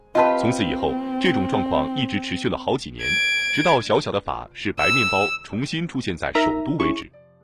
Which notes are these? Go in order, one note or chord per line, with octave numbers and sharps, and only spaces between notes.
C4 F4 G4 B4 D#5 A5
G#6 D7
E6
D#4 A#4 E5 A#5
C#4 E4 G#4 C#6